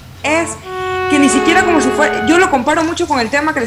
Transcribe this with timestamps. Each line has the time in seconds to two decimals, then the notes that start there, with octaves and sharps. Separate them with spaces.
0.24 A3
0.64 F#4
1.28 A3 G#4
1.97 F#5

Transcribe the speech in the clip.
es que ni siquiera como si fuera, yo lo comparo mucho con el tema que le